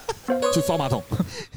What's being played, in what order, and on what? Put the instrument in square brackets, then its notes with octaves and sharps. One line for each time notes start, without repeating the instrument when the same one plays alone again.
[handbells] B3 C5 F5
[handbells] B4 C6 D#6 [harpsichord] C#5